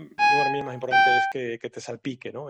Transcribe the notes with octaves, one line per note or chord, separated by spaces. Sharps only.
G#5
G5